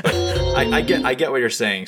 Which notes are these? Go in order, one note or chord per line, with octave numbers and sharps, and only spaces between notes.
F2 F4 B4 C#5 F#5
A1 C3 F#4 C5 A#5
A#3 A4
C4 D4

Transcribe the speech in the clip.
But I, I, get I get what you're saying.